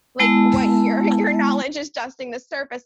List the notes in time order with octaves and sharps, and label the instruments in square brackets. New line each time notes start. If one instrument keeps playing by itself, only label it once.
[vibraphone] G#3 B3 E4 A5